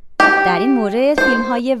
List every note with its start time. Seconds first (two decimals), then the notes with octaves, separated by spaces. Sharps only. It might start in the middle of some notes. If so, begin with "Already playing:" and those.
0.20 G4
1.18 C5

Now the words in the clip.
در این مورد فیلم های